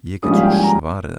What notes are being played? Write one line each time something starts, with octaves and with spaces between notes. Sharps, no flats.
A#1 G#2 G3 C#4 D#6
F5
G5
G#5
A#5